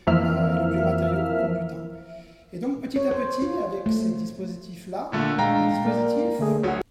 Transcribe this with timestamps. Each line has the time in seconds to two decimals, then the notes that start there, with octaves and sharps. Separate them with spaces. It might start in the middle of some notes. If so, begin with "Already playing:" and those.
0.07 F2 E3 F3 A#3 E5 F6
2.96 C#5
3.11 C5
3.42 F4
3.86 A3
5.12 A#2 D3 A3
5.38 A#2 G#3 D4 F5 G5 A#5
5.85 A#3 A#4 D5
6.39 D3 A3 G#4
6.63 D2 F#3 C#5 F#5